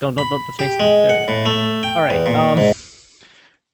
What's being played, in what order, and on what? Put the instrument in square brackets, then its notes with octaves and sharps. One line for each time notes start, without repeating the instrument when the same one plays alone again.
[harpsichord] B5
G4
G#3
F#5
A2
A3
G5
E2
A#2
G#2